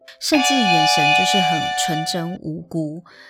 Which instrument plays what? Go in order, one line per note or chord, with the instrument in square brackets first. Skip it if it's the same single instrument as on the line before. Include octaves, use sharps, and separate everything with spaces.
[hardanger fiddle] D5 F#5 [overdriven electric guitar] G#5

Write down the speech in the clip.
甚至眼神就是很纯真无辜。